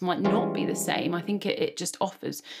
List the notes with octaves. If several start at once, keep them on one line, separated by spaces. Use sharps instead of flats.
E3 G3 G#3 C#4 F4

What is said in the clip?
might not be the same. I think it, it just offers